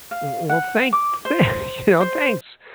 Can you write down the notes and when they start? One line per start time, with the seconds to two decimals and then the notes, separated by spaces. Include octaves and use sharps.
0.11 F5
0.49 F#5
0.93 D6
1.25 C5
2.00 C5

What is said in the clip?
well, thank, th- you know, thanks.